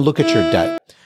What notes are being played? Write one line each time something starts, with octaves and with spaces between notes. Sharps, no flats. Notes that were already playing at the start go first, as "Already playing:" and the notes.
E4